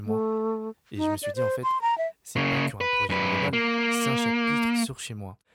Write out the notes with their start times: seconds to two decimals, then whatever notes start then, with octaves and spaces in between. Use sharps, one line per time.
0.05 A3
0.97 D#4
1.23 D5
1.35 C5
1.63 C6
1.82 A#5
1.98 E5
2.36 C#3 A#3
2.81 B4
3.10 F#2 B4
3.53 A#3